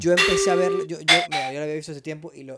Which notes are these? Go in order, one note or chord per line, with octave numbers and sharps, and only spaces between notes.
G4
F5
G5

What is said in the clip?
Yo empecé a verlo, yo, yo, mira, yo lo había visto hace tiempo y lo.